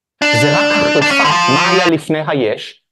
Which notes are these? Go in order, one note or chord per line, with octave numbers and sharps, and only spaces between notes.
D4
D4
C#4
D3
F3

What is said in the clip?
זה רק החלפה. מה היה לפני היש?